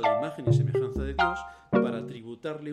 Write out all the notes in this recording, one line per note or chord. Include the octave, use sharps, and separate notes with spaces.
D5 E5 F5 A5 D6
A#2 C#3
G4
C#2
F5 G5 A#5 C6 D#6 F6
C#3 G3 A#3 F#4 A#4